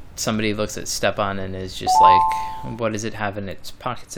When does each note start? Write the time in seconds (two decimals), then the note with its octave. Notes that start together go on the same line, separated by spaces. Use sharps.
1.87 F#5
1.95 A5
2.03 C6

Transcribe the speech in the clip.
somebody looks at Stepon and is just like what does it have in its pockets